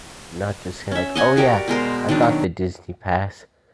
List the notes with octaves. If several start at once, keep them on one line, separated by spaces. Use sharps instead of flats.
C#4 E5
D#5 F#5 G#5
F#4 G4 A#4 D5
B2 G#3 A#4 C5
D#3 F#3 D4
F#3